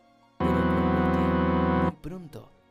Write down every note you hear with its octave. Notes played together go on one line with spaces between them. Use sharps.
E2 F#3 B3 C4